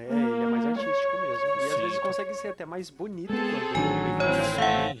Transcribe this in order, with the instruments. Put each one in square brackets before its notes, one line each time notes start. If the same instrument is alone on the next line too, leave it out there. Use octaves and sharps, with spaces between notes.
[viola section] A#3
C#5
[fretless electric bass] G#3 B3 [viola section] C4 G#4 A4
[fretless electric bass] A1 D#3 D4 [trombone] F#3 [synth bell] G#5
[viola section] C4 E4 [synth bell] C#5
[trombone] A3 [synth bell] F5 F#5